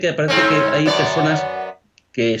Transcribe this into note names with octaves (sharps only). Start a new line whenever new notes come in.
G#2 C4 C#4
F#2 B3 D5